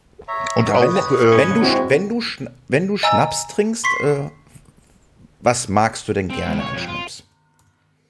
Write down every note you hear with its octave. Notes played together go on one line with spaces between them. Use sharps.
C#5 E5 A#5
B4 C#5 D#5
C#4
G#3 C4 E4 F#4
D#5 G#5 A#5 E6
C6 C#6 B6 C7
C4
C#2
C#5
F2
F4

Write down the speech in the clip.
und ja, auch. Wenn, äh, wenn, du, wenn, du, wenn du Schnaps trinkst, äh, was magst du denn gerne an Schnaps?